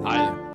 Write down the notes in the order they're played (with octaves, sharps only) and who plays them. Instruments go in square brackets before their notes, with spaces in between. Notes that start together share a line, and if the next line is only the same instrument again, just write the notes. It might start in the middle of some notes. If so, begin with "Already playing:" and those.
Already playing: [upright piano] D2 D3 F3 C4 F4
[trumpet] D4